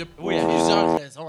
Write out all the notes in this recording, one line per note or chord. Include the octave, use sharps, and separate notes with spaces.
E2